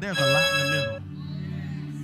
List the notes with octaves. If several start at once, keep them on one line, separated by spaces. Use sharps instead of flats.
C#5 E6 G#6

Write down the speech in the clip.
there's a lot in the middle.